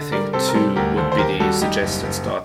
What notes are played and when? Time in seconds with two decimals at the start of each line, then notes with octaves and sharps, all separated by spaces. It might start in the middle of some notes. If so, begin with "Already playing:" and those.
Already playing: D3
0.12 G3 A#4 D5
0.33 C3 A4 C5
0.48 A#4
0.54 G3 A4 C5
0.76 D2 G4 A#4
0.97 D#2 A4 C5
1.12 C5
1.18 D#2 G4 A#4
1.40 G3 F#4 A4
1.61 G3 D#4 G4
1.82 F#1
2.03 F#1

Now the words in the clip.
think two would be the suggested start